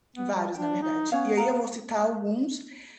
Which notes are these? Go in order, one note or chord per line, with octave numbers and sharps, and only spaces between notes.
B3
G3 D#5
D4 G5
D#4
B3 C#4 C#5 F5
F5 A#5